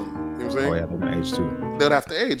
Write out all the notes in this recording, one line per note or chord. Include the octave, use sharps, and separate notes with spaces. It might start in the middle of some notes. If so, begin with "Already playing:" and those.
Already playing: D#2 D4
D#2
F1 C#4
F1
C3 C4
D#3 B3
B2 A3